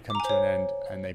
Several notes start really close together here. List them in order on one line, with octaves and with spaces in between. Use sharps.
D6 A#5 G#5 C5 C#5